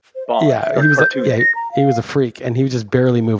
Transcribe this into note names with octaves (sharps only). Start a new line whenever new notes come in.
C5
E5
E5
G6
G6
C5
A#6
A#5
F5